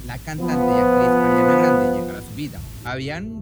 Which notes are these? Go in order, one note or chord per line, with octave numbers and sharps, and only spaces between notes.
F3 B3